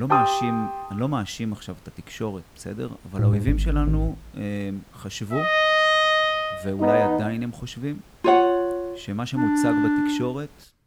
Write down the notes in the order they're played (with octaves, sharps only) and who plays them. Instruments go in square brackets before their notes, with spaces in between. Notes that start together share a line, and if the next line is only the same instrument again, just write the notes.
[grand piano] G4 G5 A5 C6 D#6
[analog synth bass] A2
G#2
G#1
A1
[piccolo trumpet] D#5
[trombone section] B3 D#4
[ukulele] F4 C#5 F#5
[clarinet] D4